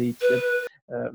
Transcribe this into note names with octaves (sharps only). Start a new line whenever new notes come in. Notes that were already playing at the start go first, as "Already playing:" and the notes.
B4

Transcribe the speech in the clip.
ai écrites